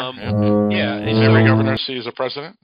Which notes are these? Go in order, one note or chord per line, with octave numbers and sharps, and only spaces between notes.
G#2
A2